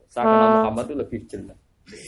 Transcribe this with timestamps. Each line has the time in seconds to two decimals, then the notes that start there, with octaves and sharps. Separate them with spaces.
0.24 A3